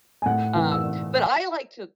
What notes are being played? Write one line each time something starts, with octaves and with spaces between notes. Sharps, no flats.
G#5
A2 F#5
E3
E6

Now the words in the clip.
um, but I like to.